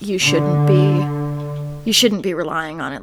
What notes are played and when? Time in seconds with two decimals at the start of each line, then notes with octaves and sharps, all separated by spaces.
0.22 D3